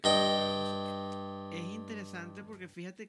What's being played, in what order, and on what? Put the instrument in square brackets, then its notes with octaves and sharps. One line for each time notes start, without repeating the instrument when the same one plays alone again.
[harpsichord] G2 D#5 G5